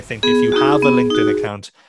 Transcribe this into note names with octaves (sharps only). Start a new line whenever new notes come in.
B3 G#4
D#4 F#4
B3
D#4 F#4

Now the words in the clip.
think if you have a LinkedIn account